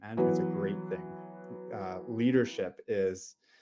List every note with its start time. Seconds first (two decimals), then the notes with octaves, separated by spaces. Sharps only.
0.17 E3 F#3 B3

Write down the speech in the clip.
Management's a great thing. Uh, leadership is,